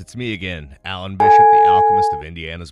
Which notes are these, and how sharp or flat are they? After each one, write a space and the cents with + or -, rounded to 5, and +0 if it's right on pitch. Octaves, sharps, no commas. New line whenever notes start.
A4 +0 G#5 +0